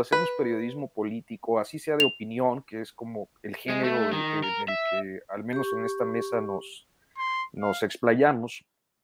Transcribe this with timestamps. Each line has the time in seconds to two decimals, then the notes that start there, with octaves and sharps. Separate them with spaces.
0.12 B4
2.00 F7
3.69 G#3
3.84 A3
4.13 D#3
4.44 A#4
4.68 E5
5.53 G4 C#6
7.18 C6
7.59 F5